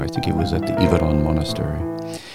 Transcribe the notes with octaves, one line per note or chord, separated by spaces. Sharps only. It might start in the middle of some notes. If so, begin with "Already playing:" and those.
Already playing: E3
G5
G2
F5
E3
E5
A#4
A2 C5
E3
A2
E3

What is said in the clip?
I think it was at the Iviron Monastery.